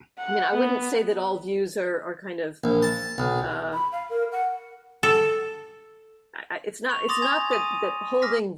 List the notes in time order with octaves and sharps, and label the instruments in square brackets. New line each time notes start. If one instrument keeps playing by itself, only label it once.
[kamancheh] F#5
B3
[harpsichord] A#1
A5
B1
[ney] B5
F5
A#4
F#5
[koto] A4
[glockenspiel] C#6 F7
C6 D6 D#6 A6 A#6 F7
G#5 G#6 F7
D#6 D#7
D6 F6 A#6 B6